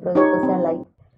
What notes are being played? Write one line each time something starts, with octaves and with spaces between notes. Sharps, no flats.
D#4 G4 C#5
C4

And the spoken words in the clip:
producto sea light,